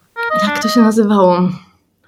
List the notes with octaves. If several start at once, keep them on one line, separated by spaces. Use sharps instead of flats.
A#4
D#5
D4
D#5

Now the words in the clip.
jak to się nazywało?